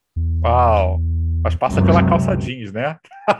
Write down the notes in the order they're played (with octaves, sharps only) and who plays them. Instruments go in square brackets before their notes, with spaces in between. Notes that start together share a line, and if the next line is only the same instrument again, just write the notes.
[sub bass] E2
[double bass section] C#2 F#2 C3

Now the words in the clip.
Uau! Mas passa pela calça jeans, né?